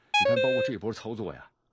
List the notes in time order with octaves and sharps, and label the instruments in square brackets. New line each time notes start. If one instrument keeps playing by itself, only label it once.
[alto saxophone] G#5
C#5
C5